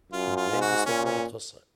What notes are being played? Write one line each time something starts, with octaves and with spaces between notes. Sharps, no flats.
F#2 F4
F4
G#2
F#4
A#2 C#4
C#4